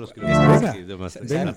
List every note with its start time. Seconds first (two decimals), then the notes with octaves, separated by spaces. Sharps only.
0.21 D2 D3 F3 A3 E5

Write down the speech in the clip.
los kilómetros. venga,